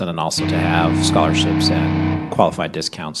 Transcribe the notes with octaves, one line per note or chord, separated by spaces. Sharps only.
F#2 D#3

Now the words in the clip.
and then also to have scholarships and qualified discounts